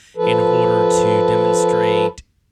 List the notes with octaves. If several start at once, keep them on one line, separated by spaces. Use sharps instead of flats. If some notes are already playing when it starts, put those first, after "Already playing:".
F3 A4 B4